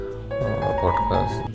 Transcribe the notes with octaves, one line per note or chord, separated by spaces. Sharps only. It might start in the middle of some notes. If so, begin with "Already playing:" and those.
Already playing: B4
C#5
C#5
G#5
A#5
B5
A#5
G#5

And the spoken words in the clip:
uh, podcast